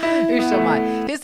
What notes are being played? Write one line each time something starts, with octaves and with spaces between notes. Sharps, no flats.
E4
B3
A3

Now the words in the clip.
Usha a meg. Fins